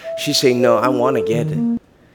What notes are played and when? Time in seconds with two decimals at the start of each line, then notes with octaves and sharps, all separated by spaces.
0.04 E5
0.59 C5
0.83 D4
1.01 A4
1.31 D#3
1.54 A#3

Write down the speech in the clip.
she's saying, no, I want to get it.